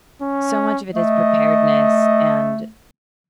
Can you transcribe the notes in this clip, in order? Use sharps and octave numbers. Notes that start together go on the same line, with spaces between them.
C#4
A3 D#5